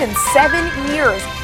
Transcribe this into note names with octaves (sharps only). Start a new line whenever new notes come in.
D6
B5
G6
G#6